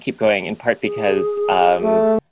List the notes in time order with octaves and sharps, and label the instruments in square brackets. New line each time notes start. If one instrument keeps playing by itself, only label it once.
[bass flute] G#4
[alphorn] A3